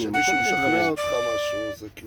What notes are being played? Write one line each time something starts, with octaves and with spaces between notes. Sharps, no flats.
F#5
D5